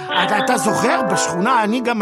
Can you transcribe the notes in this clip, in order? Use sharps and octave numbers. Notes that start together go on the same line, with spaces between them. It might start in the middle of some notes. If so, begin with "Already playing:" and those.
Already playing: F#4
D4
C4
C4
C4
E4
D5
C5
A4 B4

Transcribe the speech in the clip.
אתה זוכר, בשכונה, אני גם